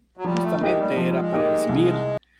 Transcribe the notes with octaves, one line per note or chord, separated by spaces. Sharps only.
F#3
F3 G3
A3
G#3 A#3 D#4 G4
G3
F3 G#3
G3
G#3
A#3 D#4 G4
C2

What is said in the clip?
justamente era para recibir